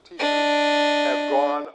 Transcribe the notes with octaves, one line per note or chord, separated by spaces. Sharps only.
D4 D#5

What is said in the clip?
teachers have gone